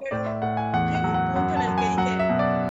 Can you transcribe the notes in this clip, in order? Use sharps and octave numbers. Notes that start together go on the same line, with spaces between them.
A2 D5
E5
A2 F#5
G#5
E2 F#5
F#5
F#3
F#5
F#2 F#5
A5
F#2
G#5
F#3 F#5
E5
B2
D5